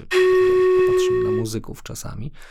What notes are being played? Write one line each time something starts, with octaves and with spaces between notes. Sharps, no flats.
F#4